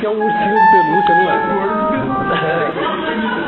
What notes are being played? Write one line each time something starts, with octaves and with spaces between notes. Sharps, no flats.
G#5
A5
G#5
A4
D#4
G4